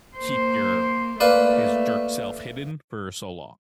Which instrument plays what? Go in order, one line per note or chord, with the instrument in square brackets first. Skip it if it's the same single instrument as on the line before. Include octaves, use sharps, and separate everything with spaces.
[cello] A#3 C5
[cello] A3 [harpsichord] A#3 B4 D5